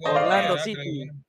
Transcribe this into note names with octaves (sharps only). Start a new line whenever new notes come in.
C5 D#5
D5 F5
D#5
F5